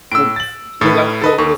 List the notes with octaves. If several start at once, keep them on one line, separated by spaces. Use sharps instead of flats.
A2 E6 D7
A6 F#7
A2 A4 B4
A4 B4 D#5
D#2 C#6